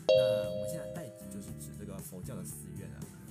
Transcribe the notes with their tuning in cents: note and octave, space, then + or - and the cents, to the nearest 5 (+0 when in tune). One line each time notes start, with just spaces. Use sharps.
C5 +0 D#5 +0